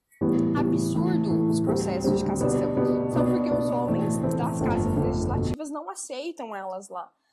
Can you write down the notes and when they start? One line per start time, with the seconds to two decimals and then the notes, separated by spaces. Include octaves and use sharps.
0.21 A2 E3 G3 B3
0.57 A2 E3 G3 B3
0.94 A2 E3 A3
1.30 A2 E3 A3
1.67 D2 D3 G3 C4
2.04 D2 D3 G3 C4
2.41 B2 B3 D4 G4
2.76 B2 B3 D4 G4
3.13 B2 B3 D4
3.50 B2 B3 D4
3.87 A2 E3 A3 C4
4.23 A2 E3 A3 C4
4.60 G1 F2 D3 A3
4.96 G1 F2 D3 A3
5.34 B2 A3